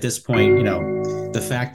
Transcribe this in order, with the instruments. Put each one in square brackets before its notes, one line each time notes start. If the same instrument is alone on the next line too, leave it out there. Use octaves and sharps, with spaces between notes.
[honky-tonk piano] G#1 F#4 C7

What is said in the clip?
this point, you know, the fact